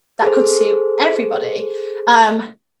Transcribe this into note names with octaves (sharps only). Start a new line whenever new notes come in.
G#4 A4 C5